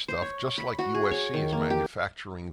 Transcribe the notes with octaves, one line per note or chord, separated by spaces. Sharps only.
C5
C#5
B5
F#4
G#4
C#5
D#3
A#3
G4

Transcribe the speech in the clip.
stuff just like USC is manufacturing